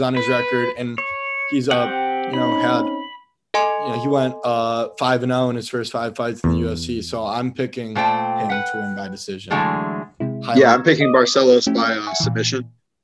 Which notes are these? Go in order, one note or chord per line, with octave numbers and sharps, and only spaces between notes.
B4
C#5
C4 G4 F#5
C4 C#4 D#4 B5
A4 D#5 G#5 C6
E2
A#2 A3 C5 G5
B4 F#5
D3 E3 F#3 G#3 A3
C3 G#3 E4
A#5 C#6 E6 G#6
D#5 D6 D#6
F3 A3 C#4 E4 G4
E5 F#5 G#5 C#6
A#2 E3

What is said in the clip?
on his record. And he's uh, you know, had, you know, he went uh five and zero oh in his first five fights in the UFC. So I'm picking him to win by decision. Yeah, I'm picking Barcelos by uh, submission.